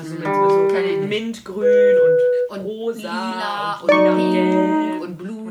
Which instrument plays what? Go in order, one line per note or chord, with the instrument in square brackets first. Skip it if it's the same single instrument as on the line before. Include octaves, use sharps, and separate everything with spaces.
[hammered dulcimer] G3
[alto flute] B4
[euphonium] F#3 [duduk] D#4 [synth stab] D5 C#6